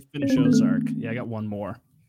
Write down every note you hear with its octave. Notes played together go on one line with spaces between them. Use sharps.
C#4
C4
D#3
B3
A3